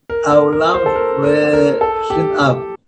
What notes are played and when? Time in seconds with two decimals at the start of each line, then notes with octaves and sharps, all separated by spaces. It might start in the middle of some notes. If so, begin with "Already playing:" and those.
0.10 A#4
0.30 A#4
0.53 A#4
0.74 C5
0.86 A4
0.95 A#4
1.24 A#4
1.53 A#4
1.81 A4
2.10 G4
2.39 G4